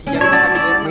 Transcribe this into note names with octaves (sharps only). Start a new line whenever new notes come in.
C#4
D4
E4 C#5
F#4 D5
E4 D5